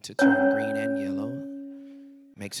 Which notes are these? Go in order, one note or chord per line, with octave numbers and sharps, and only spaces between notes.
C#4 C#5